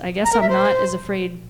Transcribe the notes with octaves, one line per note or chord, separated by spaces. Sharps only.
A#5
A#4
E5
C5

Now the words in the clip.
I guess I'm not as afraid